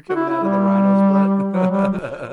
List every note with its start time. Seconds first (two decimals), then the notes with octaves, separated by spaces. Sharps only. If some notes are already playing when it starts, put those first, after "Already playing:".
0.10 F#4
0.16 E4
0.29 E4
0.43 G3
1.53 F#3
1.71 G3